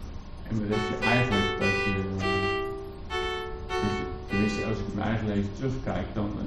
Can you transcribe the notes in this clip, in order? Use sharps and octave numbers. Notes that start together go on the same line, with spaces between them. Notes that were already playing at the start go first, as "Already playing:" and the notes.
F#4 A4
G4 B4
F#4 A4
G4 B4
E4 G4
F#4 A4
F#4 A4
G4 B4